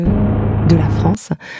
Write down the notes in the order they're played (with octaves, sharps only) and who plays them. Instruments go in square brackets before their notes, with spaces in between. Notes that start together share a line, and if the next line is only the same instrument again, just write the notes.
[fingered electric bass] F#1 D#2 G#2 G#3